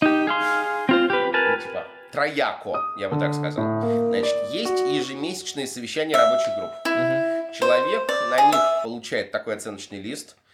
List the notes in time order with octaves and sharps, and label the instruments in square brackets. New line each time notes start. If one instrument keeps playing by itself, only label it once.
[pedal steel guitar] D#4 G4
G#4 F5 C6
C4 F4 C5
G4 B4
A#4 B4 G#5 A5
[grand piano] D#6
D3
A2
A#3
D5
F#4
[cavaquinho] E5
E4
C5
D5
G#4
E5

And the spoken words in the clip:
ну, типа трояко, я бы так сказал. Значит, есть ежемесячные совещания рабочих групп. Угу. Человек на них получает такой оценочный лист,